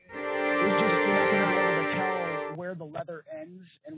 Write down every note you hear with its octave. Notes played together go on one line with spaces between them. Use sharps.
D4 G4 A4 A#4 C5 D5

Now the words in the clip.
You're just you're not going to be able to tell where the leather ends and